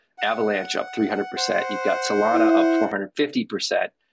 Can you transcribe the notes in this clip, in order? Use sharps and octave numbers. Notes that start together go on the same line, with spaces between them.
F#5
C5 F#5
E4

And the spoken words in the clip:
Avalanche up 300%. You've got Solana up 450%.